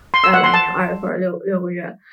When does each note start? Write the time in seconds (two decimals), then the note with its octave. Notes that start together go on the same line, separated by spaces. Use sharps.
0.14 C6
0.24 E6
0.34 F#5
0.44 C6
0.54 A5